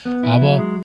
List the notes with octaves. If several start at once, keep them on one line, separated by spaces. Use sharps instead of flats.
B3
E4
F#3
G#3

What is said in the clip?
Aber